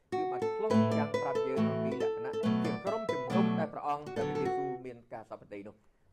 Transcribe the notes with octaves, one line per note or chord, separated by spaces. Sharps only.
F#4
A4
A2 A3 B4
D5
B4
A4
A2 E3 A3 F#4
B4
A4
A4
B2 F#3 A3 B4
D5
E5
B4
B2 F#3 A3 D5
F#4
D3 F#3 B3 A4
A4
F#4